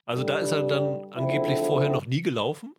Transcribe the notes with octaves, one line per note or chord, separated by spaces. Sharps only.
G2 D3 G3
E2 D3 F3 A3 C4 E4
C4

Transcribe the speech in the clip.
Also da ist er dann angeblich vorher noch nie gelaufen.